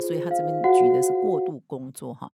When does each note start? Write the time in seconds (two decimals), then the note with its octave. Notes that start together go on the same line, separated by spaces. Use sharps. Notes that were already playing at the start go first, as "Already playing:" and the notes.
Already playing: F4 G#4 C5
0.31 F5
0.64 F#4 F#5